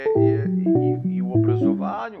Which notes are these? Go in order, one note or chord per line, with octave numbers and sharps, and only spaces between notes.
A4
A2 E4 G4
F#3
E4
B2 D4 F#4
F#3
A2 E4
F#4
G3 C#4 E4